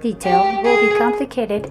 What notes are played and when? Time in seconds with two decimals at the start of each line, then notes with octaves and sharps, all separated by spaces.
0.23 G4
0.65 G#4